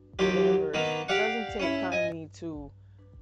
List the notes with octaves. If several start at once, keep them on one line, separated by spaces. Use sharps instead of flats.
D#2 F#3 F4 G4
D#3 A#3 B3
G4 D5 F5 F#5
C#4 E4
D#5 G#5